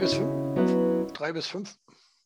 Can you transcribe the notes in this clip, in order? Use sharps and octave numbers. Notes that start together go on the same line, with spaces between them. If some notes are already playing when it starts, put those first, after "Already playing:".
Already playing: C#4 D#4 E4 F#4
C#3
F#3 B3 E4 B4